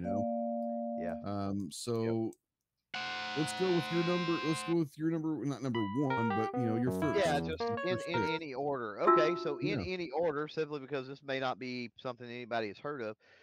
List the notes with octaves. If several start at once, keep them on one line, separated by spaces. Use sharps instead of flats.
A#3 D5 F5
C5 F#5
B5
A#4
G4
B3
F#2
E4
E2
A#3
C#5
A#4
D4 F4 F#4 E5 A5 E6